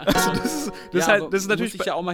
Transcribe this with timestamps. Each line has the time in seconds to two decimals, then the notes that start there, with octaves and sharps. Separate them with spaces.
0.15 F#3 A#4